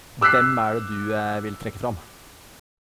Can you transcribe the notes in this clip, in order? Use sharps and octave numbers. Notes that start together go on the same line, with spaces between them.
D6 E6 F#6 B6 C7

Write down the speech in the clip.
hvem er det du vil trekke fram?